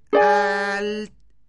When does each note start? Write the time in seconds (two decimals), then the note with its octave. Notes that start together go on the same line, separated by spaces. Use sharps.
0.13 G#4 D5 G#5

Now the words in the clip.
al